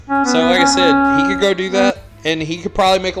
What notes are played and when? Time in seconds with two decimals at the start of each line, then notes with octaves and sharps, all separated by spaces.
0.10 C#4
0.25 B3
0.41 B3
0.57 C#4
0.73 C#4
1.67 B3